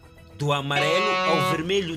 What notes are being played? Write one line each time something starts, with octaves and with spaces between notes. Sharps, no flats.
F#4 C#5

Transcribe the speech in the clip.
do amarelo ao vermelho